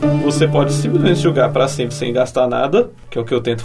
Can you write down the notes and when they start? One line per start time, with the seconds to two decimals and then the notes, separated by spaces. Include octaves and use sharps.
0.02 D3 D4
0.19 D3
0.36 D3
0.52 G#4
0.69 D3
0.86 D3
1.03 G#3